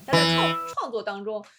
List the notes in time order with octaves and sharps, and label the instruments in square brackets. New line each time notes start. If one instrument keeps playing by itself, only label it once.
[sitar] E3